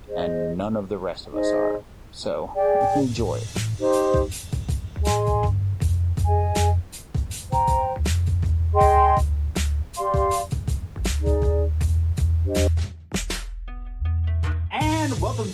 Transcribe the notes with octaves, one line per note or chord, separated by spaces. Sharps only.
G#4 C5 D#5
D#4 G#4 C5 D#5
G#4 D5 G5
D#4 G4 C5
G#4 D#5 G#5 C6
G#4 D#5 G#5
C5 G5 A#5
G#4 D#5 G5 C6
G4 D5 F5 C6
D#4 G#4 D5
D4 G4 C5 D#5